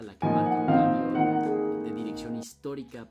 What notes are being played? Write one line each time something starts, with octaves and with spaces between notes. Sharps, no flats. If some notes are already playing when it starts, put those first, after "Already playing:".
F3 A#3 D#4 G#5
F#5
F3 C4 D#4 F5
D#3 A#3 D#4 F#5
F#5
G#4